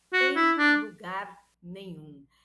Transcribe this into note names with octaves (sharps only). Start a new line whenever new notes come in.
F#4
E4
D4